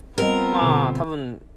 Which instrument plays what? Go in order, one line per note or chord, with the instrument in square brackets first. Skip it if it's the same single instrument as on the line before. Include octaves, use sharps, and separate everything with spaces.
[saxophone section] F3 C4 [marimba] G3 D#5 [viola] B3 [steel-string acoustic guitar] A#4
[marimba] B2 D3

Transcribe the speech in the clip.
まあ、多分、